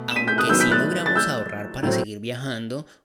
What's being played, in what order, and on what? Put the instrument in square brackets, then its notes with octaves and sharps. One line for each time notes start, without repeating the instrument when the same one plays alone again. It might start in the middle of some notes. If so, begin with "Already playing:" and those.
Already playing: [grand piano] B2 A3
[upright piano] E7
B6 D#7
G6 B6
D#6 F#6
[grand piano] D#3 F#3 B3 [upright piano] E6 G6
[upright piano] G6 B6
F#6 A6
A6
E6 G6
[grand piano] A2 F#3 C4